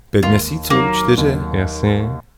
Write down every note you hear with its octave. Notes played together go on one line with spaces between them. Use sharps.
D#2 F4
D#3 F#3 A#3
D#2